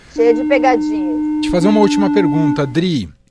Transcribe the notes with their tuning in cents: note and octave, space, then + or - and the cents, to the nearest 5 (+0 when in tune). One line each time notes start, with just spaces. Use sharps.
D#4 -40
D4 -5